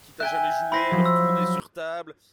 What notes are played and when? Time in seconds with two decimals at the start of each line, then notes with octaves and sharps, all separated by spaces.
0.20 E5 G5 G#5 F#6
0.72 E4 C5 B5 A#6 B6
0.91 F3 F#3
1.06 E6